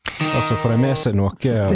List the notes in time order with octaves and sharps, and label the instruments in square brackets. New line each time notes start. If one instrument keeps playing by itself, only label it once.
[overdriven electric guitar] D#3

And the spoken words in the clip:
Altså, får de med seg noe